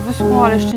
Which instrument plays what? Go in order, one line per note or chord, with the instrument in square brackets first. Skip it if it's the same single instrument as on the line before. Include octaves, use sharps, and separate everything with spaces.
[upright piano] G#3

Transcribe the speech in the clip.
wyschło, ale jeszcze